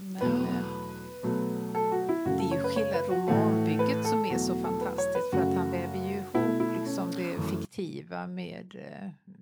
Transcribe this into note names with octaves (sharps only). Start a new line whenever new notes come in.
E2 B2 F#3 A3 B4
B2 F#3 A3
A4
F#4
E4
F#2 C#3 A3 F#4
A4
C#5
B4
C#5
B4
F#4
A2 E3 A3
B4
A4
E2 B2 F#3 A3 F#4
F#4
A4
B4
C#5
B4
F#2 C#3 A3 F#4
B2 A3 E4
E4
C#4
F#2 E3 A3